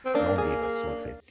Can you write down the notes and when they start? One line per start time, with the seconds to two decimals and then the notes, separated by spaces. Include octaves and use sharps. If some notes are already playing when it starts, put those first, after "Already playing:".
0.05 C4
0.15 A#3 D4
0.38 G#4
0.63 G#4
0.87 D4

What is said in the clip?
Normgebers zurückfällt.